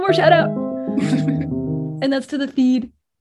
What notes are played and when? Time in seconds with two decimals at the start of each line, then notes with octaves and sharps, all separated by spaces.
0.08 D#3 E5
0.22 D#3 D#5
0.36 G#3 E5
0.56 C4
0.71 C4
0.87 G#3
1.03 D#3
1.19 D#3
1.35 E2
1.51 C3
1.66 D#3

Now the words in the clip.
more shout out. and that's to the feed.